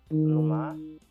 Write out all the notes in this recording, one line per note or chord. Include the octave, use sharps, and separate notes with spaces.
D#3